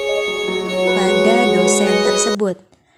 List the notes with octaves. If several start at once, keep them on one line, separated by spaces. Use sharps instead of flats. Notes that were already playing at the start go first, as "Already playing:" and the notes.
Already playing: G#4 C#5
D#5
F#3
F#3
F#4 C#5
B4
G#3
F#4
G#3
B4
G#4 D#5
B4